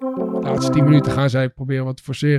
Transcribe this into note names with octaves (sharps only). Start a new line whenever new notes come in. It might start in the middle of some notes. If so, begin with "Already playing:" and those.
Already playing: C4
F#3 A3
C3 C4 E4
G3